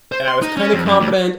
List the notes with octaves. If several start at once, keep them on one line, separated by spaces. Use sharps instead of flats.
C5
C6
D#4
C#4
F2
F#2
D2